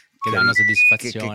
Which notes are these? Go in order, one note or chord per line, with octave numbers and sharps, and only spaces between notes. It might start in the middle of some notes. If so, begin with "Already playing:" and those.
C#6
F6
B6
D#7